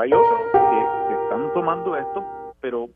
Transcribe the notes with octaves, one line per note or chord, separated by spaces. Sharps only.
A#4
G4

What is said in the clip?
hay otros que, están tomando esto, pero